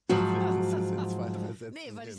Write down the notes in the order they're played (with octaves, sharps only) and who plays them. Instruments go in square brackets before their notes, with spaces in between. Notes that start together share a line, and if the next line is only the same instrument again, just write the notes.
[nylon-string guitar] G#2 F3 F#3 F#4